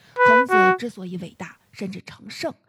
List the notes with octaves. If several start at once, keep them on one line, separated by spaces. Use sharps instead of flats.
B4
F#4